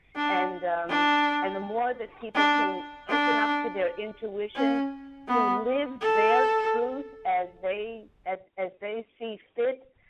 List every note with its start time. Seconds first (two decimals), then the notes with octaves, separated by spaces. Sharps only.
0.15 D4
0.89 D4
2.35 D4
3.09 D4
4.55 C#4
5.28 B3
6.01 A4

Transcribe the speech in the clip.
And um, and the more that people can open up to their intuition, to live their truth as they as as they see fit